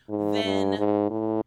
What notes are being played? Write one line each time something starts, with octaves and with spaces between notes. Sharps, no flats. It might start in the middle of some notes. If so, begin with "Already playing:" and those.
G#2
G2
G#2
A2